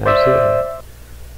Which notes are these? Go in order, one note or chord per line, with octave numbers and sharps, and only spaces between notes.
C5 D5 E5 E6